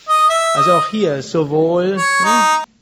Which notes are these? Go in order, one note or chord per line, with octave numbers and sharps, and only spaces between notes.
D#5
E5
D#5
C#5
D#4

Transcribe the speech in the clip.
Also auch hier sowohl hm,